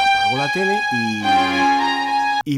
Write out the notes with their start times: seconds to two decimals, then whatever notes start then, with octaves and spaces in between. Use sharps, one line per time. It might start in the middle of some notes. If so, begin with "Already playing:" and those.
Already playing: G5
0.37 G#5
1.22 C#4 F4 G#4 G5
1.51 G#5
1.80 A#5
2.08 G#5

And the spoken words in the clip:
apago la tele y, y